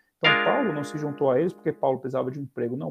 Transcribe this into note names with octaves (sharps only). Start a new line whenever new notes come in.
G#3 D4 F4 A#4 F5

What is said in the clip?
Então Paulo não se juntou a eles porque Paulo precisava de um emprego, não.